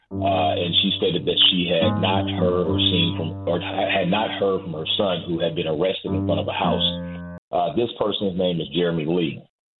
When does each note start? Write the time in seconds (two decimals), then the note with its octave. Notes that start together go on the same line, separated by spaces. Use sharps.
0.11 G2
1.81 G#2
2.10 G2
2.38 F2
2.66 G2
6.07 G2
6.64 F2